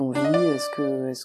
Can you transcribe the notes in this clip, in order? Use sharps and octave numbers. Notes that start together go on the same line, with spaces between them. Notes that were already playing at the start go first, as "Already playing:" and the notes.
D4
D#5
D5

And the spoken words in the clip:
on vit. Est-ce que est-ce